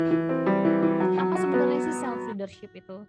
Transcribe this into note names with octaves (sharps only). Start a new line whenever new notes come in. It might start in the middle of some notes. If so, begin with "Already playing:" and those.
Already playing: E3
E3
C4
G3
E3
E3
F#3
F#3
F#4
B3